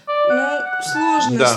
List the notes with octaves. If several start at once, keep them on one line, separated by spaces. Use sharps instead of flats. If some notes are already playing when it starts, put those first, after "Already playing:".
D5
F#5
F#5
A5